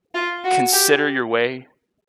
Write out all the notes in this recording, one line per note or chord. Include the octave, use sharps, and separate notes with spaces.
F4
F#4
G4